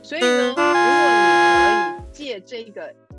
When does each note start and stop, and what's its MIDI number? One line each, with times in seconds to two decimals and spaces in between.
0.22 0.48 59
0.57 0.70 62
0.57 2.04 65
0.75 1.98 80